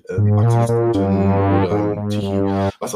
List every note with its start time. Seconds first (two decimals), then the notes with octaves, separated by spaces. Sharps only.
0.18 G#2
0.43 A#2
0.69 A#2
0.94 G2
1.71 G#2
1.97 G#2
2.22 G2